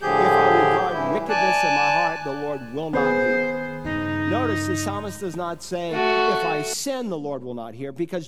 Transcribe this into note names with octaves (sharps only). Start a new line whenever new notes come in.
A2 D3 F3 G4 G#4 G6
G2 E3 E4
D5 G#5 A5 F#6
D#3 B3 G#4 C5
G2 C#3 D#4
A3 F#4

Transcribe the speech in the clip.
If I regard wickedness in my heart, the Lord will not hear. Notice the psalmist does not say, If I sin, the Lord will not hear, because